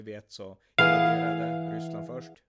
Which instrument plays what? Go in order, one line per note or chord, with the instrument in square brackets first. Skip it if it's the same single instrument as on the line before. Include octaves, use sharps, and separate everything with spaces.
[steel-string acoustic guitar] E3 G#4 F#5 [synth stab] F5